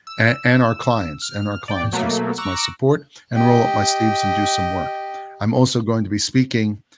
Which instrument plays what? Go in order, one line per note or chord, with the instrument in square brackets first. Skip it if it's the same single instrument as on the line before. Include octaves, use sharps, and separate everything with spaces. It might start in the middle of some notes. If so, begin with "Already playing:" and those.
[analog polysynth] E6
F6
D5 G5
B2 F#3 A3 A#3
A#5 C#6 D6 E6 F#6 A#6
[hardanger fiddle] G4 D#5